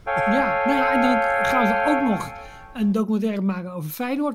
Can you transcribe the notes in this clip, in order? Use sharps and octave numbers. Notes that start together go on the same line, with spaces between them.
A4 C#5 F5 G5 G#5